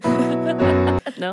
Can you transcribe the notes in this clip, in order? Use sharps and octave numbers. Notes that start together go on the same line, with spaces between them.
B2 F#3 E4 B4
F#2 F#3 B3 F#4 C#5